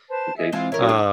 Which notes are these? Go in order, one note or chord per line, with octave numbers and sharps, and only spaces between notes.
B4 C5 A5
G#4 D#5 E5
E3 G#3 C4 F4 F5
E4 A#4 C#5
D4